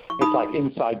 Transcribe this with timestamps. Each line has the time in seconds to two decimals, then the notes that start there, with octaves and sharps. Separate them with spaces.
0.10 C#6
0.21 D#4 B5 D#6